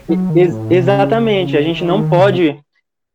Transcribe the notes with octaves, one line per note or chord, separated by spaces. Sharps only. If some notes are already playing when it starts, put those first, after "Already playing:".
F#3
D#3
A2
C3
C#3
E3
D#3
C3